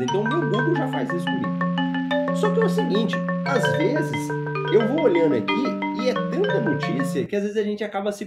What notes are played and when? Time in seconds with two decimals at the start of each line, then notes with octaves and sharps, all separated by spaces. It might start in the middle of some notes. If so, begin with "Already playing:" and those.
Already playing: A#3
0.08 D3 A#5
0.26 D3
0.31 D6
0.42 D3
0.54 C6
0.59 D3
0.76 C4
0.93 C4
1.10 F3
1.27 C4
1.44 F3
1.61 F3
1.78 C4
1.95 C4
2.11 C4 D5
2.28 F3
2.45 F3
2.62 F3
2.78 C4
2.95 F3
3.13 F3
3.28 F3
3.46 D3 F5
3.56 D5
3.63 D3 C5
3.74 D5
3.80 D4
3.96 D3
4.14 D4
4.30 D3
4.47 D3
4.55 G4
4.65 D3 A#4
4.80 G3 C5
4.98 D4
5.15 D4
5.31 G3
5.48 D4 G4
5.65 G3
5.82 D4
5.99 G3
6.16 F3 A#4
6.33 F3
6.44 C5
6.49 D3 D5
6.66 D3
6.83 F3 F5
6.99 F3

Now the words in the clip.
Então o meu Google já faz isso comigo. Só que é o seguinte, às vezes eu vou olhando aqui e é tanta notícia que às vezes a gente acaba se